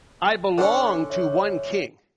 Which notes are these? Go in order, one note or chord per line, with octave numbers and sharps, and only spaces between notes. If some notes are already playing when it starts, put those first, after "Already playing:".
D3 C#4
C#5 E5